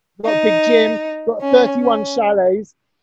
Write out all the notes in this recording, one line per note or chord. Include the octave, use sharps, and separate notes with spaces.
D#4
C#4
C#4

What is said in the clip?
we've got a big gym, we've got 31 chalets,